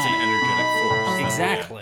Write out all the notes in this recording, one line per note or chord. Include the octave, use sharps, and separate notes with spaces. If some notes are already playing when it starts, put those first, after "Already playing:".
Already playing: B5
E4
A3
B2
D#4
A3
A2
F#3
A2
A3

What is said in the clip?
It's an energetic force. that- yeah, Exactly.